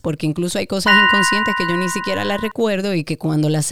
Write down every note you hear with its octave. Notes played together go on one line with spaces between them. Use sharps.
B5 C6 F#6 A#6 B6 F7